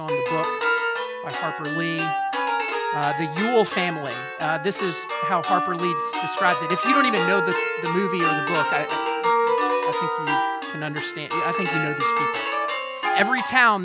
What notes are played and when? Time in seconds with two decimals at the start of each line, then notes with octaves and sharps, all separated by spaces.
0.08 B4
0.26 B3 A4
0.44 A4
0.61 E4 A4 A#4
0.77 A#4
0.95 A3 B4
1.30 C#4 F#4
1.65 D4
1.98 G4
2.33 C#4 B4
2.47 A#4
2.60 A4
2.68 F4
2.72 G#4 A#4
3.03 C#4
3.36 F4 A4
3.71 C#4 C5
4.05 A4
4.10 F#4
4.40 C#4
4.75 F#4 A4
5.09 A#3 D5
5.44 D4 F#4
5.79 A#3
6.13 D#4 F#4
6.37 D5
6.47 B3 D#5
6.70 D#5
6.83 D4 G4
6.94 C#5
7.16 C#4 A#4
7.51 F4 A4
7.85 A#3
8.19 D4 G4
8.47 A4
8.54 C4 A#4
8.72 A4
8.89 E4 G4 A#4
9.06 A#4
9.23 A#3 A#4
9.47 B4
9.58 D4 F#4
9.70 B4
9.83 B4
9.92 B3 A#4
10.27 E4 G4
10.62 C#4
10.96 F4 A4
11.31 A#3 A4
11.55 A4
11.65 C#4 F4
12.00 A#3
12.16 A4
12.34 C#4 E4 A4 C#5
12.46 C#5
12.52 D5
12.68 C4 C#5
13.03 F4 G#4 G5
13.38 C#4 B5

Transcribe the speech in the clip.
on the book by Harper Lee. Uh, the Ewell family, uh, this is how Harper Lee describes it. If you don't even know the, the movie or the book, I, I think you can understand. I think you know these people. Every town